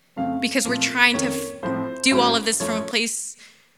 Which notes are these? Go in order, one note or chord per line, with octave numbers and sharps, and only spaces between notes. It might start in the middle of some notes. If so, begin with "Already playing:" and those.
F2 C#3 A3 C4 F5
A#2 F3 A3 C4
F2 D#3 A#3 C#4 C#5
A2 F3 C4 C5
A2 F#3 A3 C#4
F#2 F3 A3 C#4 C#5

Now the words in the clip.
because we're trying to f- do all of this from a place